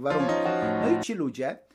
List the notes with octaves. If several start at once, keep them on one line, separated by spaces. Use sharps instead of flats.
F3 F4
C#4
F3 D#4
F3 F#4
A2
A2